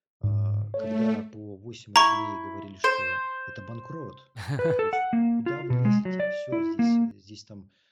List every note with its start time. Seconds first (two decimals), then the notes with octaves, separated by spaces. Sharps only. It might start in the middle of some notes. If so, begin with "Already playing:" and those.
0.24 G#2
0.74 A3 C#5
1.96 E4 A#5 C#6
2.84 C5
4.59 B4
4.79 A4
4.93 F#5
5.13 A#3
5.46 F4
5.70 B2
5.85 G#3
6.05 F#3
6.20 D5
6.52 E4
6.79 A#3